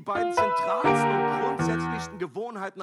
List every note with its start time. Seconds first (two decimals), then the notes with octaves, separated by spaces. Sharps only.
0.15 F4
0.37 B4 E5
0.84 D3 A#3 G4 A#4 D7
1.59 E2